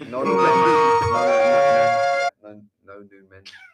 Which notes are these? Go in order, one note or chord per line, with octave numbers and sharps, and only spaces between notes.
A#4 C#6
D#6
C#6
D#6
C#6
C#5 F5
G5
F5